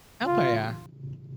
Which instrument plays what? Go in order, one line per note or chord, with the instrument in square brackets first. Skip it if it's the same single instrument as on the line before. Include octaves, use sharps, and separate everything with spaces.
[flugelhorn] F4